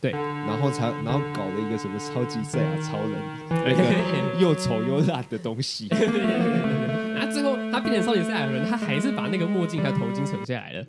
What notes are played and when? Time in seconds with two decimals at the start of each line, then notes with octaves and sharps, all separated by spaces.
0.13 D3
1.10 D3
2.54 D#3
3.51 E3
3.90 F3
3.99 F#3
5.92 A3
6.08 A#3
6.24 A3
6.34 B3
6.41 A#3
6.64 A3
6.89 A3
7.84 A3
8.82 G#3
9.78 G3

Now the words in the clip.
然后才，然后搞了一个什么超级赛亚超人，那个又丑又烂的东西。对对对对对。然后最后他变成超级赛亚人，他还是把那个墨镜还有头巾扯下来了。